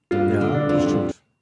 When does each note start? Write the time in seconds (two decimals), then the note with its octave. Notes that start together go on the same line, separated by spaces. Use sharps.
0.11 G2 G3 F4
0.41 D3
0.55 D4
0.69 F2 F3
0.86 G3